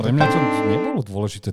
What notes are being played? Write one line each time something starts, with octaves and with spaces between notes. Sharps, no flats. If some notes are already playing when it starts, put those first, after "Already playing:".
C4 D4 D#4 A4 C5 G5